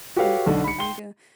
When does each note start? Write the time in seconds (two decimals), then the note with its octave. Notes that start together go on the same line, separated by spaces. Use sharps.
0.16 F#4 G4 A4 B4 C#5 F5
0.46 B1 D3
0.64 B5 C#7
0.78 G5 C6 G7